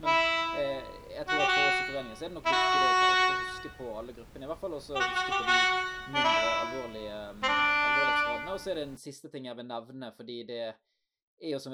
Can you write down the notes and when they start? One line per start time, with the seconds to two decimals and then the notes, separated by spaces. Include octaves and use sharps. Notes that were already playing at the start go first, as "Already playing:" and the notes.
0.05 E4
1.28 F#4
1.38 G4
1.48 F#4
2.46 E4
2.52 F#4
4.95 G4
5.00 F#4
5.16 F#4
5.31 G4
5.47 F#4
6.15 D4
6.24 E4
7.43 C4
7.48 D4